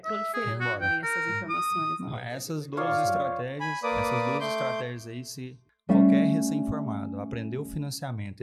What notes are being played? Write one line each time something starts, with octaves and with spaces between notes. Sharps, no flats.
E5
G#4
F#4
G5
A#4
D#6
F4 C#5 D5 F5
G#5 B5
A#3 B4 D5 D6 D#6
A3 C6 D6 G6
G3 A3 C#4 E5 F5